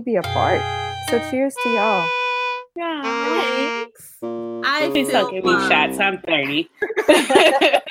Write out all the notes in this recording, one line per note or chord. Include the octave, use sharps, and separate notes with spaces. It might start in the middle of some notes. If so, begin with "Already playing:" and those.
F#2 B2 G#4 F5 G5
D#4
B4
A#3
A#2
C#3
C2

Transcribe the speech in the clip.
be a part. So, cheers to y'all. Yeah. Thanks. I Please don't give me shots. I'm 30.